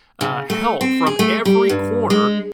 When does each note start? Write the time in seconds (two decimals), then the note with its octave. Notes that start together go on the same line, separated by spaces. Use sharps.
0.21 C#3
0.50 A3
0.81 C4
1.07 G#4
1.19 A3
1.45 G3
1.69 G2
2.10 G#3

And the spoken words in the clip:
uh, help from every corner